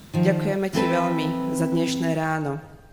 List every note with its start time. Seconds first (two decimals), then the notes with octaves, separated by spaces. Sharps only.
0.13 D#3 F3
0.73 E3 C4 A4 B4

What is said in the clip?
ďakujeme Ti veľmi za dnešné ráno,